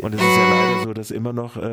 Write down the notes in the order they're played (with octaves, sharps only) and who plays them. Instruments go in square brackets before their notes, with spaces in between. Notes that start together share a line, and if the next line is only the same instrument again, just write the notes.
[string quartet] F#3 F#4 B4